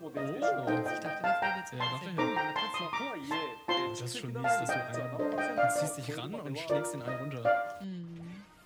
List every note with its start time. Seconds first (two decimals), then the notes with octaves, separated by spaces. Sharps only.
0.17 D#5
0.42 D5 F5
0.67 D#4 A4 C5 D#5 G5
0.86 D#5 G5
1.05 D#5 G5
1.24 F5 A5
1.42 G5 A#5
1.80 A5 C6
2.17 D#4 A4 C5 A#5 D6
2.36 G5 A#5
2.56 A5 C6
2.74 C6 D#6
2.93 A#5 D6
3.31 A5 C6
3.68 F4 C5 A5 C6
4.44 F5 A5
4.69 D#5 G5
4.94 D#5
5.19 D4 A4 C5 D#5
5.38 D#5 G5
5.58 D5 F5
5.76 D5
6.69 F4 A#4 D5
7.08 D#5
7.45 D5 F5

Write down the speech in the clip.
ich dachte, da fällt jetzt ja, doch, ja. dumm, aber trotzdem. Das ist schon mies, dass du einen. Du ziehst dich ran und schlägst den einen runter. Mhm.